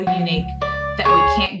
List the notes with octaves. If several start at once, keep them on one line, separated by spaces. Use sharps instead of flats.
F3 F#5
C#2
D5
G#4 C#5 C#6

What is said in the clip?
unique that we can't